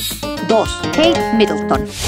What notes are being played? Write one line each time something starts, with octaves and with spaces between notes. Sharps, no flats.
D4
D#4
F4
D#3
F3
F#3
G#3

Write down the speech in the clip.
2. Kate Middleton.